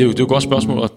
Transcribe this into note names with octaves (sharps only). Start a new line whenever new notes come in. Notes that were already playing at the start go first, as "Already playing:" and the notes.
Already playing: C#3 A3 B3
F#3
C#3
A2